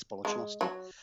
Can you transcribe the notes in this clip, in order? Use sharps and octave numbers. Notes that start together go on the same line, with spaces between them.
G#3
F#3